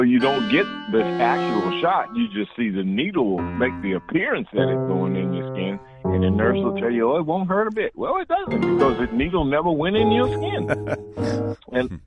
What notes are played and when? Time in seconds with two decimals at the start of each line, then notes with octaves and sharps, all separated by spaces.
0.20 E1 D4 G6 F#7
0.98 F3 C#4 C5 F#5
1.36 F#5 C#6 E6
3.38 F2
4.58 C3
6.05 F#2
6.43 G3
8.47 D#1 F#3 C7
8.62 F4
8.79 A4 C#5 F#5
9.96 G#2 B3 E4 G#4
11.17 G#2 B2 A#3 C4 D4